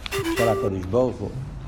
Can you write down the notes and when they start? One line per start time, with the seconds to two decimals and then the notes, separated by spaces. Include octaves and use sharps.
0.12 G4
0.24 E4
0.36 G4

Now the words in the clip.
של הקודש ברוך הוא,